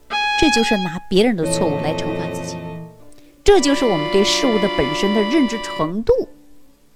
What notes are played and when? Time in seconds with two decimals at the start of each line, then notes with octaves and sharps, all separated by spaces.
0.11 G#5
1.43 F2 A#2 E3 A3 C#5 D#5
3.56 F#3 D4 F4 D5 B5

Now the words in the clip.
这就是拿别人的错误来惩罚自己，这就是我们对事物的本身的认知程度